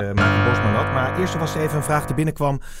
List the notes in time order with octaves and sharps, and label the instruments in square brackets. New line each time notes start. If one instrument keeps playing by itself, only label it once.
[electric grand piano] G1 F6 [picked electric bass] G2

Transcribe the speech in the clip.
eh, maak je borst maar nat. Maar eerst alvast even een vraag die binnenkwam